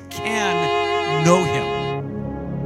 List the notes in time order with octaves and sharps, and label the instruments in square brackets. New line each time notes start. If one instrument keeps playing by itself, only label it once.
[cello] F4 G#4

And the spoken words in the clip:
can know Him.